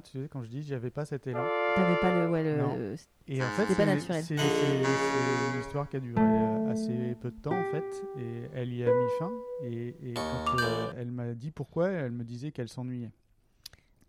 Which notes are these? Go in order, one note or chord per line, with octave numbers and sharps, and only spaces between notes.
F4 A4 D5 F5
G#2
A#1 D3 D#4 F#5
C#3
A3
G4
B4
D#2 C#6
D6 F7
A1 D5 G6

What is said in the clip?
Tu sais, quand je dis, j'avais pas cet élan. T'avais pas le ouais le Et en fait, c'est une histoire qui a duré euh, assez peu de temps en fait, et elle y a mis fin. Et, et quand euh, elle m'a dit pourquoi, elle me disait qu'elle s'ennuyait.